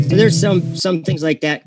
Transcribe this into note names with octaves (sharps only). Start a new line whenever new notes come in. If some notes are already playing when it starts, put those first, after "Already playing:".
Already playing: B2 D3
C3 E3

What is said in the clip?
so there's some some things like that.